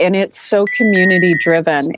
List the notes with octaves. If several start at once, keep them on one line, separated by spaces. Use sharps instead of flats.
B6
A#6
A#6